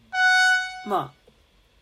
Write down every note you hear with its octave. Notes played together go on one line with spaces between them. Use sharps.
F#5